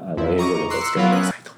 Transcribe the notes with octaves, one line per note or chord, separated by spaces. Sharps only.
F2 E4
D#5 A#5 C#6 D6
C6 D6 E6 F#6 C7 C#7
F#3 B3 E4 F4 A#4 B4
C#4 F#6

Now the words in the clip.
あの英語力をつけてくださいと。